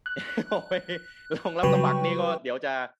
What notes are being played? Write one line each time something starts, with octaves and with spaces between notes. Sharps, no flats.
F#6
C#3 F#3 G3 B4 G5 C#6